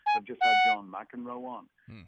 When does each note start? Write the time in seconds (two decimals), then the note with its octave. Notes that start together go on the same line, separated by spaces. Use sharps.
0.06 G#5
0.41 F#5